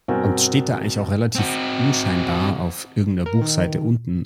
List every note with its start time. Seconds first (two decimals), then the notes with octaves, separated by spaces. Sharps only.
0.08 G2 B2 C4 A#4 F#5 G#5
1.35 C4 F#4
3.26 A#4
3.42 D#3